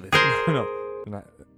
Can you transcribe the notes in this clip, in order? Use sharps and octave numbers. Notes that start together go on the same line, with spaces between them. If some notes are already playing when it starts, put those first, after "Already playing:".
G#4 A#4 C5